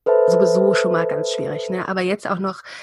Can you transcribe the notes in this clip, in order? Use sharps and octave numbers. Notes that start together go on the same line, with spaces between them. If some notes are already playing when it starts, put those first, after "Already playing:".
A4 B4 C5 E5 A5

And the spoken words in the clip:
sowieso schon mal ganz schwierig. Ne? Aber jetzt auch noch